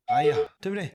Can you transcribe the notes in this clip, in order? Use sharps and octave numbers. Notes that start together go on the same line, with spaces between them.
F#5
A4